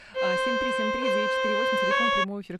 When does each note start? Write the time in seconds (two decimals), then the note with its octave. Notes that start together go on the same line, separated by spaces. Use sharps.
0.16 C5
1.03 C5
1.91 C#5